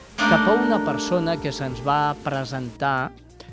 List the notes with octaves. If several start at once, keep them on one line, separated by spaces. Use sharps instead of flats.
G3 A3 A#3 D4 D#4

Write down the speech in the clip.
cap a una persona que se'ns va presentar